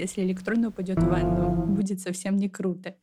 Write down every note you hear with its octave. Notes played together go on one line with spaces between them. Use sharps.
G1 E3 F3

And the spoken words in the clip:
Если электронная упадет в ванну, будет совсем не круто.